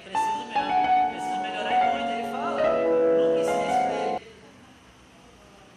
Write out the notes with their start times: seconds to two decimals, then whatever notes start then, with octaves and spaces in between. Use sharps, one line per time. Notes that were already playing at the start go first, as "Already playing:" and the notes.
0.14 D3 A5
0.35 D3
0.55 D3 G#5
0.69 F#5
0.77 A#3
0.84 F#5
0.98 D3
1.18 A#3
1.39 F#3
1.60 A#3
1.70 F#5
1.81 C#3 F5
2.02 C#3
2.23 C#3
2.43 C#3
2.58 D#5
2.64 E3 E5
2.85 E3
3.05 C#3
3.26 C#3
3.47 G#3 F5
3.68 C3 F#5
3.89 G#3